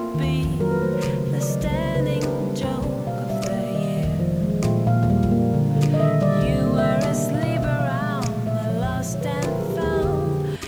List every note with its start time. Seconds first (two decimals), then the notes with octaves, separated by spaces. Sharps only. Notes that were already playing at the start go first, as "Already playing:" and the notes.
Already playing: A#3 F4
0.15 D#3
0.38 D#3
0.60 F#3 A#4
0.71 B4
0.82 A3 C5
0.93 C#5
1.04 C#3
1.27 C#3
1.40 D5
1.50 F#3 D#5
1.72 A#3 C5
1.95 C#3 B4
2.06 A4
2.17 C#3 A#4
2.29 B4
2.40 G3 A#4
2.62 A#3 C5
2.84 B2 D5
3.07 B2 F5
3.30 G3 E5
3.44 D5
3.52 A#3
3.60 D5
3.74 D#3 D#5
3.97 D#3
4.20 F3
4.42 G#3
4.64 A#2
4.87 A#2 F5
5.10 G3
5.31 A#3
5.54 D3
5.76 D3
5.94 D#5
5.99 D#3 E5
6.22 G3 D5
6.45 C3
6.66 A#3
6.78 E5
6.89 G3 D#5
7.12 A#3 E5
7.34 B2 F5
7.47 D#5
7.57 B2 E5
7.79 F3 F5
8.01 G#3
8.24 A#2
8.47 A#2 E5
8.69 F3 C#5
8.92 G#3
9.13 D3 C#5
9.21 B4
9.25 C5
9.37 D3 B4
9.48 A#4
9.59 F#3 G#4
9.71 G4
9.82 A#3 G#4
9.93 G4
10.03 D3
10.27 D3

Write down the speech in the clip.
be the standing joke of the year. You were asleep around the lost and found,